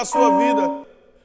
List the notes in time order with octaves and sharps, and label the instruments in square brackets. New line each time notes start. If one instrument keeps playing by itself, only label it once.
[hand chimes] C#4 D5 A#5 B5